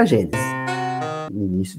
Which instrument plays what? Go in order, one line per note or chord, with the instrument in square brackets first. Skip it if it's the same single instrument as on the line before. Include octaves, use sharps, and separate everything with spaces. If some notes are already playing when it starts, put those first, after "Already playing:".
[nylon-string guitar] C3
[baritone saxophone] F#4
D#3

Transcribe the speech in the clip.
a Gênesis, início